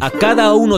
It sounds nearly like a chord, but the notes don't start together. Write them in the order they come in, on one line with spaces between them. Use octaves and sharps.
C5 D4 A#4 G4 E4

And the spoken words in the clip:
A cada uno